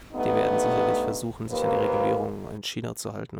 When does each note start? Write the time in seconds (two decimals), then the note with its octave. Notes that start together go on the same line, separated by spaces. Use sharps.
0.13 G2 A3 B3 D#4
1.50 D#2 F3 A#3 B4